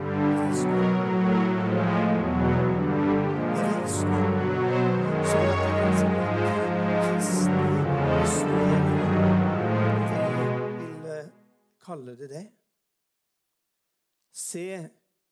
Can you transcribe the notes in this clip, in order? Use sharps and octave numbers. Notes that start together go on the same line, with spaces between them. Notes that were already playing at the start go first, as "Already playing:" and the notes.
Already playing: G2 D3 G3
B2 F#3 B4
A#4
A2 F#3
A#4
A2 F3 G#3 A4
E2 B2 F#3
G2 D3 G3 F#4
G4
A#2 F3 G#3 G4
G2 D3 F#3
A#4
B2 F#3 B4
C5
F#2 D#3 G#3
C#5
F#2 D#3 G#3
G#2 F3 G#3
C5
G#2 F3 G#3
C5
G2 D3 F#3 A#4
A#4
E2 C#3 F3 G#3 A4
A4
F#2 D3 G3
G2 D#3 F#3 G#4
A2 F3 G#3 A4
G#4
B2 G#3 G4